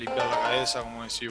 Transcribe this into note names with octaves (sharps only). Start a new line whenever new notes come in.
C4
D4
D#4
D4 F4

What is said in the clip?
limpiar la cabeza, como decís